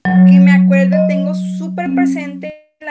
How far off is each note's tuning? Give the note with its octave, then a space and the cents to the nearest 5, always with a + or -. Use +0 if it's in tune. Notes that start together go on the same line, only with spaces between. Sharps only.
F#3 -5
D#5 +10
C#4 -45